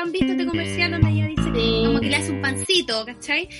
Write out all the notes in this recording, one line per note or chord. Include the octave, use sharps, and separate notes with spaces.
C4
G2
G#2
A1
G2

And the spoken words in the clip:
han visto este comercial donde ella dice, como que le hace un pancito, ¿cachai?